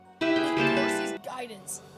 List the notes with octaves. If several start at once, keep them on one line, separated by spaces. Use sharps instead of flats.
E4 G4 B4 E5
G#4 G5
G3 A#3 C5 A5
B4 A5